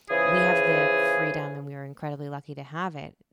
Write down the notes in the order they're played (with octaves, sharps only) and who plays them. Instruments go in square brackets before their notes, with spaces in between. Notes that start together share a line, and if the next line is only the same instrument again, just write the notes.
[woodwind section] C#3 E3 F3 G#4